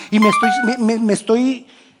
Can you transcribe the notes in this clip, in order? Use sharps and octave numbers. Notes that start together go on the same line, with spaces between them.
C6
D6
F#5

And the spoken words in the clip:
Y me estoy, me estoy